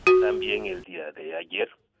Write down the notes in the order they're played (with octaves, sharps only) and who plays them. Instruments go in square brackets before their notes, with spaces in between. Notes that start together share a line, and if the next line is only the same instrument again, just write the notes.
[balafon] F#4